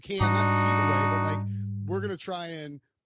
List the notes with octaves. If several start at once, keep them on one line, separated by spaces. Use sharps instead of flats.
G#2 G3 D4 D#4 F#4